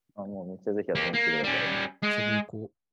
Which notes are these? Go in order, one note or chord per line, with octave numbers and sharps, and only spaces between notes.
A#3 G4
A#3
G3 C#4
G#3